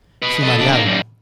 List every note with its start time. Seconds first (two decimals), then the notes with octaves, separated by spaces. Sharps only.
0.22 B4 D#5
0.43 A4 D#5
0.59 D#2 D4
0.72 A#3 D#4
0.86 F#2 G3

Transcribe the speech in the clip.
sumariado,